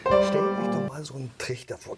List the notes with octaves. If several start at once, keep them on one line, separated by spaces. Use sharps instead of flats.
C5
G3 D5
G3
A#2